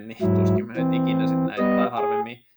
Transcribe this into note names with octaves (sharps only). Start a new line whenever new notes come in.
G#2 F#3 E4
E3 C4
G3 B3 D#5
G#4